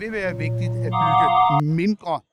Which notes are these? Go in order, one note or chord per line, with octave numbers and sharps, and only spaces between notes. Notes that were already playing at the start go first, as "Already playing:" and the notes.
A#2 F#3
F5 F#5 A#5 C6 D6 D#6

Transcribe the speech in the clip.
vil være vigtigt at bygge mindre